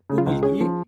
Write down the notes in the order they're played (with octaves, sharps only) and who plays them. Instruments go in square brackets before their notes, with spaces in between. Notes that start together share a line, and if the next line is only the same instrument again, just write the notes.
[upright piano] C#3
[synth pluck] F4
[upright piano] C#2
[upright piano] C#4 [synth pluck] G#4
[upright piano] F3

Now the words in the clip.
bu bilgiyi